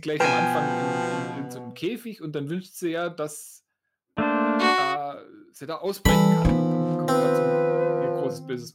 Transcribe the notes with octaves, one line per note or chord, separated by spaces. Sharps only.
B2 F3 B4 G5 G#5
A3 A#3 D4 C5
F#4
E3 G3 A4 B5
D#3 F3 B3
C4 B4